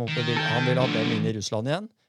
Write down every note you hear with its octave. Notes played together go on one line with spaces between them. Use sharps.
D#3
A4 G5
D3 F3 A3